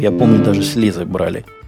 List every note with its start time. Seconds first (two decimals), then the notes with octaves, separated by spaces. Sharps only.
0.09 F2
0.20 D3
0.30 F2
0.49 G2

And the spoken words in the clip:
Я помню, даже с Лизой брали